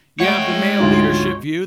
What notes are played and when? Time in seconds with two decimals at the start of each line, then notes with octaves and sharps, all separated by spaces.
0.20 G#3 A3 C#5 F#5 G5
0.80 D2 G#2 F4